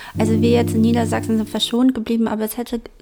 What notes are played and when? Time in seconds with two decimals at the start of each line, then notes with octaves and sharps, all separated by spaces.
0.15 G2 E3 A3 D4 F4